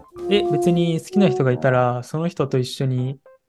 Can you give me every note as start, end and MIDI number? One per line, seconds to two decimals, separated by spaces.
0.14 0.98 65
1.12 1.40 66
1.48 1.85 39